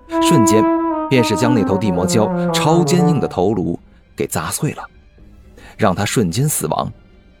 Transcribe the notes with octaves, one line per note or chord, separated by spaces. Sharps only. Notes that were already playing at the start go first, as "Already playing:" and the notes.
E4
E4
D#4
D#4
D#4
D4
C4
F#3
F#3
F3
F3
F#3
F3
E3
D#3
D3
C#3
D3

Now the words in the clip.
瞬间，便是将那头地魔蛟超坚硬的头颅给砸碎了，让他瞬间死亡。